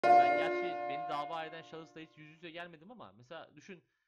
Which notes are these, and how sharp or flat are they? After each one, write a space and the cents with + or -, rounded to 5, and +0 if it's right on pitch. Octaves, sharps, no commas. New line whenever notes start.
D4 +0 F4 +20